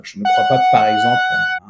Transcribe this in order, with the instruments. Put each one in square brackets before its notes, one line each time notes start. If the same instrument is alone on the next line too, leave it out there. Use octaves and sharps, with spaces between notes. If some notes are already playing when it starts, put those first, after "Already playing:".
[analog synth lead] F#5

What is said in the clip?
je ne crois pas, par exemple, à